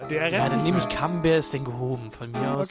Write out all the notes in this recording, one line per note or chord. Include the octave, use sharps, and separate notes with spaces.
C2 E5
A#1 D#2 A#2 A#3 D4
G#3 D4 E4 G#4 C#5 D#5
G#2 B2 D#3 A3 D#4